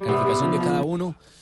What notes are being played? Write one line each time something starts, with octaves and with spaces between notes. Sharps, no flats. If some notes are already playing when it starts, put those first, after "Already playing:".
Already playing: G3
C3 B3
C3
F3
F3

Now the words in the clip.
calificación de cada uno,